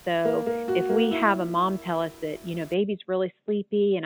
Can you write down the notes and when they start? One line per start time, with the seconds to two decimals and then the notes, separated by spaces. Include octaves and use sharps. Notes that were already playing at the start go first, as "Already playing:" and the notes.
0.25 A#3
0.46 A#3
0.68 F#4
0.89 A#3
1.11 E4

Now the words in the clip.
So if we have a mom tell us that, you know, baby's really sleepy and